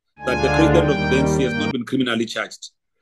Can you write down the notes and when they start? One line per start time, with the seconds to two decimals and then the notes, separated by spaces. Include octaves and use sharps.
0.19 D2 D3 G#3 D4 F4 G#5
0.78 D#2 D#3 G3 G5
1.39 G2 D#3 A#3 G5